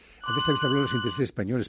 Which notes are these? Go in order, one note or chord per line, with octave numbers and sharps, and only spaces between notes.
C6 D6 F#6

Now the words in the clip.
antes habéis hablado de los intereses españoles.